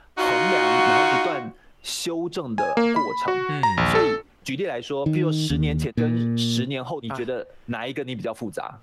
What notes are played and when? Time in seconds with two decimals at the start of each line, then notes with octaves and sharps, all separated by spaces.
0.18 D#4 F4 F#4
2.58 G#5
2.77 A#3
2.96 B5
3.28 F#4
3.63 A#5
3.77 A#1
3.95 A4
5.06 D#3
5.50 D#2
5.97 A#2